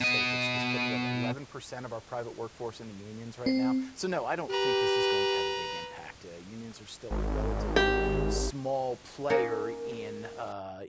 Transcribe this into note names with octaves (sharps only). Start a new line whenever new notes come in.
B2 D#5
C4
G4 B4 A#5
G#1
G4
A#3 C#4 D#4 F#4 A#4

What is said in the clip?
state that's, that's putting, what, 11% of our private workforce into unions right now. So, no, I don't think this is going to have a big impact. Uh, unions are still a relatively small player in, uh,